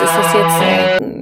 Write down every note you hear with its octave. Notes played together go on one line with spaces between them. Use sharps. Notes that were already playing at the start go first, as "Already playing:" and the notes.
Already playing: E3
F#3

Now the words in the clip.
Ist das jetzt äh,